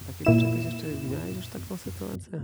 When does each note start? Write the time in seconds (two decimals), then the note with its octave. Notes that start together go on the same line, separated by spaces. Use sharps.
0.25 A#2 E4 E7